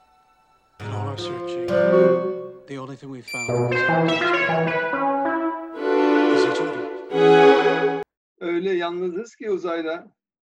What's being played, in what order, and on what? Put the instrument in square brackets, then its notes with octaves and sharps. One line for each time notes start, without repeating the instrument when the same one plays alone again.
[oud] G#2
F3
[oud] C3 F3 G3 [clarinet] D5
[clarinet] F#4
[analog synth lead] D7
B2
C5
E3
E5
F4
C#5
E3
B4
C#4
E4
[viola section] D4 F4 F#4 A4 B4
E3 C#4 G#4 B4 F#5 G#5